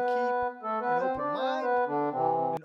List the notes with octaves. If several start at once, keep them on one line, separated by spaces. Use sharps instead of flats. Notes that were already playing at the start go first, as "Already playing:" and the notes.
Already playing: B3 B4
A3 A4
B3 B4
C4 C5
D4 D5
C4 C5
B3 B4
D3 D4
C3 E3 C4
C4